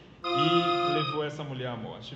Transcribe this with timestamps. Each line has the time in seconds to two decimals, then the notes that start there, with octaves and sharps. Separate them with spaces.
0.24 F4 C5 C6 D#6 F6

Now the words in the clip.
e levou essa mulher à morte.